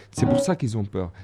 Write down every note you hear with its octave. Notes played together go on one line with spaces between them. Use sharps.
D#3 B3 C#4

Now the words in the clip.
C'est pour ça qu'ils ont peur.